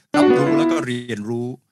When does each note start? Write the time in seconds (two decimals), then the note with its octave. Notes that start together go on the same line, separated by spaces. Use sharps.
0.14 D4
0.22 F#4
0.30 B3
0.38 F4
0.46 E4